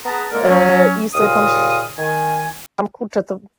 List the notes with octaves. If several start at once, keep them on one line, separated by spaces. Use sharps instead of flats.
B3 G#4 B4 A5 A#5
D3 G#3 A#3 A4 A#4
F#3 C#4
D#2 A#2 C#3 F5 D#6
D#3 G#5